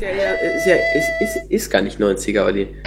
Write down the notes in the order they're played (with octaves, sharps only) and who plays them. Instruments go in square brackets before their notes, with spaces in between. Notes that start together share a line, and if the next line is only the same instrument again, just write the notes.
[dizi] D5
E5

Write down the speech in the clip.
Ist, ja, ist, ja, ist, ist, gar nicht 90er, Olli.